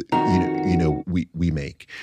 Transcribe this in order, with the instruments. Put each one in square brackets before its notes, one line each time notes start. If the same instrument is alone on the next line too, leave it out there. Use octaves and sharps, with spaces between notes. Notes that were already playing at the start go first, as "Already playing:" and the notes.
[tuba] F2 [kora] D#3 [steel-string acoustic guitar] F#4 [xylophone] A#5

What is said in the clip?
you know you know we we make.